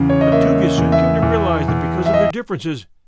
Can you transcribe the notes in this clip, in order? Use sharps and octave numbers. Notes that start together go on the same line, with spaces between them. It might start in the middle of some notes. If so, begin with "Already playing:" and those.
Already playing: E2 C#3
C#5
D#5
A#3 E5
E2
E5
E2
E2
E5
D#5